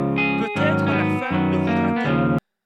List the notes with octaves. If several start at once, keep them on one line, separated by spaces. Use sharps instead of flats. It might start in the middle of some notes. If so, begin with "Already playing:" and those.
Already playing: C#2 C#3 F3
G#4
G#2 D#3 F#3 C#4
C#4
B3
F#2 D#3 F#3
A#3
B3
D#2 C#3 F3 C#4